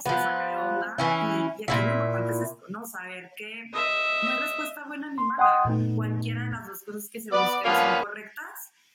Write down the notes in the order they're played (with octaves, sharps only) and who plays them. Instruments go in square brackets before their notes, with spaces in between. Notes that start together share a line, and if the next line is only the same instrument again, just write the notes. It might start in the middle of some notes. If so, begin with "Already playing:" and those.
[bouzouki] F3 B3
E3 C#4 E4
A#2 E4 E5
[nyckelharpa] D#5 E5
[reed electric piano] C6
D#5 F#5 G5 C6 D#6
F#2 A#2 A3 B3 D#4
[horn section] B3 D5
G2 F3 A#3 B3 C#4